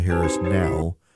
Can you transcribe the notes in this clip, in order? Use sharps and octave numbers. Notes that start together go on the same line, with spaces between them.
C4 F#4 B4 C5 G#5 A5
D#4 G4 C5
D#4 G4 C5 C#5
E4 G4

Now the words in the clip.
Harris now